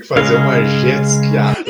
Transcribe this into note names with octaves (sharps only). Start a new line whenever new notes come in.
C#3 G#3 C#4 F5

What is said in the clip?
que fazer uma jet skiata